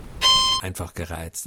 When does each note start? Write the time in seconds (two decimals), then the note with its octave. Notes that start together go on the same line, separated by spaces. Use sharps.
0.21 C6